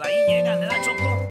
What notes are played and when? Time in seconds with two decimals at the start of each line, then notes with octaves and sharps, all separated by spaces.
0.04 D5
0.27 F3
0.70 E2 G2 A3 C4 B5 C7
0.98 D2 G2 C4